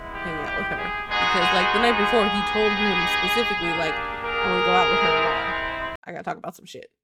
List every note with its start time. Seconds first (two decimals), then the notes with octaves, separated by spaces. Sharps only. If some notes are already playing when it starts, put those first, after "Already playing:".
Already playing: G#3 B3 E4
0.13 G4
0.45 G4
0.77 G#4
1.09 G#3 B3 D#4 F#4 G#4
1.40 G#4
1.71 G#4
2.35 B3 D#4 G4
3.61 A#3 D4 G4
4.23 G#4 A#4
4.87 G#3 C4 E4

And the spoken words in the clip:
hang out with her because, like, the night before, he told him specifically, like, I want to go out with her tomorrow. I got to talk about some shit.